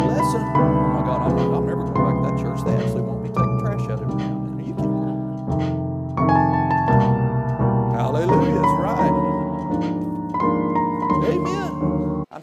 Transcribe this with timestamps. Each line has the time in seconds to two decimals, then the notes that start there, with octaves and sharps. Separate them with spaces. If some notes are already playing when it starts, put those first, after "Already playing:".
Already playing: D2 C3 D#3 G3 B3 A5
0.20 B5
0.55 D2 C3 D#3 G3 B3 B5
1.25 C#2 C3 F3 G#3 B3
1.96 C#2 C3 F3 G#3 B3 C6
2.66 C2 B2 F#3 A3
3.36 C2 B2 F#3 A3 D6
4.07 C3 D#3 G3
4.77 C3 D#3 G3
5.48 F2 C3 D#3
6.17 F2 C3 D#3 C#6
6.29 G#5
6.35 A5
6.53 A5
6.71 A5
6.88 C2 B2 G3 A#3 A5
7.59 C2 B2 G3 A#3
8.29 D#2 D3 F#3 A#3 C#4 A#5
8.64 B5
8.99 D#2 D3 F#3 A#3 C#4 A#5
9.69 G#2 F3 A#3 D4
10.34 B5
10.40 G#2 F3 A#3 D4 C6
10.75 A#5
11.02 B5
11.10 D#2 D3 F#3 A#3 C6
11.45 C#6
11.81 D#2 D3 F#3 A#3